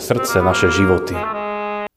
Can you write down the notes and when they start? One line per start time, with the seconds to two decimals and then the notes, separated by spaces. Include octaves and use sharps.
0.17 C4
0.28 A#3
0.39 B3
0.50 A#3
1.14 G#3
1.24 A3
1.33 G#3